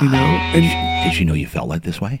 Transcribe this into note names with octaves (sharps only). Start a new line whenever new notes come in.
E2 F#5 A#5